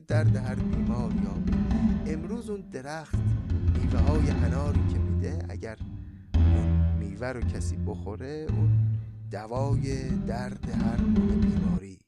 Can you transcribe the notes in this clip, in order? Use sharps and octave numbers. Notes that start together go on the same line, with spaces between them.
A2
G3
G3
G3
A3
A3
F3
A3
G3
F3
A3
G3
A3
G3
A2
F2
F2
E2
F2
E2
F2
E2
F2
E2
F2
E2
G2
F2
G2
E2
F2
A2
A#2
D3
E3
G3
E3
A3
G3
A3
G3
A3
G3
F3